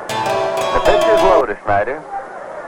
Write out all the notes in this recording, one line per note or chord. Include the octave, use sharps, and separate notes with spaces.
A2 A3 A5
G3 E4
F#3 C#5
F4 D#5 A5
E4
E4 G#4 F#5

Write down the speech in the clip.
The pitch is low to Snider.